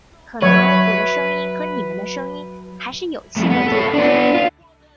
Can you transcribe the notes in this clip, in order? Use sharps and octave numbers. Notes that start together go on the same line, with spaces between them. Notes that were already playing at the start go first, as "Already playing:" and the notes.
F#3 B4 C#5 E5
F2 A2
B3
A4 C#5
B3 D4
F4